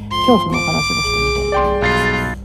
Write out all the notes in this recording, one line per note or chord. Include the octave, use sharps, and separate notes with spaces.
F2 F3 C6
D6
G#4
D5 G5 C6
B1 F4 A6 C7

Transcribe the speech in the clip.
今日そのお話をしてみたいと思います。